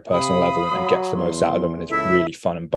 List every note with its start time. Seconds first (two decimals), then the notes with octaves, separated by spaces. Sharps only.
0.12 C3 F5 B5 D#6
0.71 F#3
1.15 E2 C6
1.89 C#2 E4 A4 E5